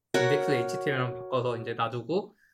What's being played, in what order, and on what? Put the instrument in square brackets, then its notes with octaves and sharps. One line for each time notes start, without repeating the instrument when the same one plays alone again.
[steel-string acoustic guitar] F#4 A#4 C#5 F#5